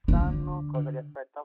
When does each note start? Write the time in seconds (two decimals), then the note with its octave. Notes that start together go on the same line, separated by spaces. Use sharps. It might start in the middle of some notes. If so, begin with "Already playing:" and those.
0.08 D3